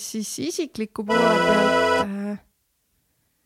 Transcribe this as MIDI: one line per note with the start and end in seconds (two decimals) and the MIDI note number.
1.10 2.01 41
1.10 2.01 71
1.10 2.01 76
1.10 2.01 83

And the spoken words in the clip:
siis isikliku poole pealt uh,